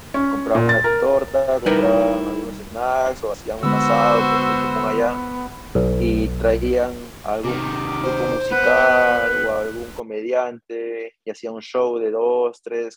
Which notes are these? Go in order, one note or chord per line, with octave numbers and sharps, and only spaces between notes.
C#4
A#2
A6
A#4
G3 D#4 E4 A#4 B4 D5
D3 G#3 B3 F#4 C5 E6
B1
C3 D#3 D6
C5
B3 B4 B5